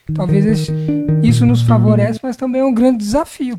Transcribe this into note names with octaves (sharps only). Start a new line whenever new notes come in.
D#3
D#3
D#3
D#3
D4
D#3
A#2
A#2
A#2
A3